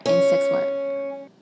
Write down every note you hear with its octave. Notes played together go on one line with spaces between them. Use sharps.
C#4